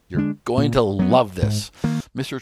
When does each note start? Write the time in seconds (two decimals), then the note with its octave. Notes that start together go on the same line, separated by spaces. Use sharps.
0.15 D3 G#3 D4
0.57 A#2
0.99 F#3 B3
1.42 G#2
1.84 D#3 A#3